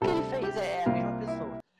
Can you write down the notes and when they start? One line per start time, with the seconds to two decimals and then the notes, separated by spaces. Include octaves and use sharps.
0.01 D2 C3 G3 A4
0.43 G4
0.86 C2 C3 G3 A#3 F4
1.28 E4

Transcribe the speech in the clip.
que ele fez é a mesma pessoa.